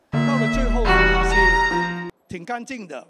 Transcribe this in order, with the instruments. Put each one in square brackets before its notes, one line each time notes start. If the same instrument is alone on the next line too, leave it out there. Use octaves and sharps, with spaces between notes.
[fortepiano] A#2 [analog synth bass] D3 [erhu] E5
[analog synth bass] E1
[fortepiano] A1 G3 [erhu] F#4
[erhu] A#5
[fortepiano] F3